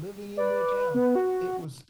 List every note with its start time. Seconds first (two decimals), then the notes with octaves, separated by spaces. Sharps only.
0.37 B4 D5
0.94 B3
1.15 F#4